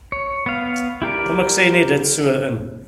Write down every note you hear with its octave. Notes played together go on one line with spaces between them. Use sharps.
C#5
B3 F5
E4 G4 A#4 D5